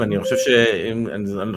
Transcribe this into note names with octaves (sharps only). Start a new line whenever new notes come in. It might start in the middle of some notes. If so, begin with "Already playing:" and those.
C5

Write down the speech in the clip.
אני חושב ש... אני